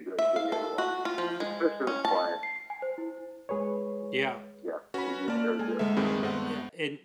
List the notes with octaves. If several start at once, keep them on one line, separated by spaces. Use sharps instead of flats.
E5
F5
A4
F#4
F4
F3
G#3
C#4
A5
C7
C7
G#5
C5
E4
G#3 G#4 B4 C#5
C#4 F#4 B4 B5
A#3 D5 A5 F6
G#3 A4 G#5
D2 G#3 A4 E5
G2 D#3 C4 D4 G#4 B4
G2 B3 A4 C5 E5 F#5